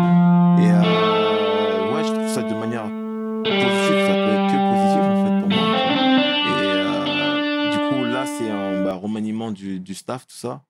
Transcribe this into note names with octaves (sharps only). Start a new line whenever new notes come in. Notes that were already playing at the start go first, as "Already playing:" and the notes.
Already playing: F3
A3
A3
G3
A3
C4
D4
C4
D4
D4